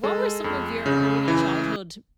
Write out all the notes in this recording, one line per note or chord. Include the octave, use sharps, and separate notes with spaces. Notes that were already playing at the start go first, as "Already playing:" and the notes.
G#3 A4
F2
C#3
E3